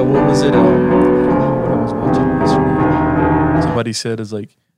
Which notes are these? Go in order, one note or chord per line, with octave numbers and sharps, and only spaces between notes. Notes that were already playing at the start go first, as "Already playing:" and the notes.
Already playing: D#2 D3 G3 B3 D4
D#2 D3 G3 B3 D4
D2 D3 F#3 B3
D2 D3 F#3 B3
A#1 A#2 F3 A3
A#1 A#2 F3 A3
E2 C3 D#3 G3
E2 C3 D#3 G3
E1 D#2 D#3
E1 D#2 D#3
E3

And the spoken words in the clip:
What was it? Um, I don't remember what I was watching yesterday. Somebody said is like,